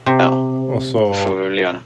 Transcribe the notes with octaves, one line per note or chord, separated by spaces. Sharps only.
C3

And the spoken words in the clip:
Ja, och så, får vi väl göra.